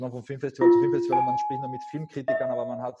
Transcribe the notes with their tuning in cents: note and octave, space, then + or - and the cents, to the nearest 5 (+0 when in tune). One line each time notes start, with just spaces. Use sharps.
F4 -15
G#5 +20
E5 -15